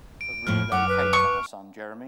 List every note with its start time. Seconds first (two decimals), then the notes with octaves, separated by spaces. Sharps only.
0.21 D7
0.47 F2 A2 F3 F6
0.72 F#2 F#5 D6
0.88 B4
1.13 C#6